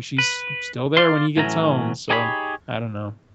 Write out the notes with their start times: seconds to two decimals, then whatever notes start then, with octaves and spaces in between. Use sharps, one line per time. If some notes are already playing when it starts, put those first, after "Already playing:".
0.18 B4
0.97 D5 F5 C6
1.37 A2 E3 F#3 C#4 A#5
2.10 D#4 G4 G#4 C#5 F5 B5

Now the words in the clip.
She's still there when he gets home. So I don't know.